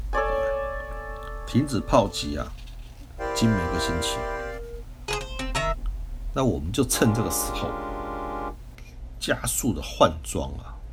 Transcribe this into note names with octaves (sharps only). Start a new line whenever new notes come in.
A4 C#5 D5 G#5
C4 E4 G4 A#4 C5 D5 F5 G5
G#4 B4 C5
C5
C4
D#3 E5 A#5
G#3 C#4 D4 F4 G4 A#4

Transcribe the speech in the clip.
对不对？停止炮击啊，今每个星期。那我们就趁这个时候啊。加速的换装啊，